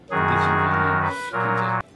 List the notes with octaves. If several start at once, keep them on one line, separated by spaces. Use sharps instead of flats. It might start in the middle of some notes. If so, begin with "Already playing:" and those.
F#2 D#3 F#3 G#4
A#4
B4
A#2 F#3 A#4